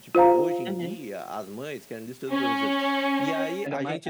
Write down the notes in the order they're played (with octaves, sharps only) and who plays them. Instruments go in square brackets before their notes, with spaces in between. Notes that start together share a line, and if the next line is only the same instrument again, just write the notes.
[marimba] F4 C5 F5 A#5
[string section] C#4